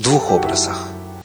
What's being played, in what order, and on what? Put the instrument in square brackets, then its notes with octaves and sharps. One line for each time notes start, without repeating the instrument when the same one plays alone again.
[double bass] F#2 [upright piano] G4 G5
[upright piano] A4 A5
G4 G5
F#4 F#5
E4 E5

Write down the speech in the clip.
двух образах.